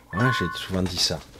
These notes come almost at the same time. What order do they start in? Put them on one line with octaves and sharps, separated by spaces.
A6 C#6 F#6 C6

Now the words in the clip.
Hein, j'ai souvent dit ça.